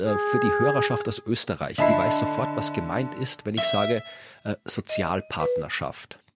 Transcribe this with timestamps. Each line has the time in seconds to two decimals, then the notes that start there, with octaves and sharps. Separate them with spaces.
0.02 G#4
1.78 D3 E4 D#5 E5 A5 B5 C7
3.58 E5
4.89 D#5
5.40 B4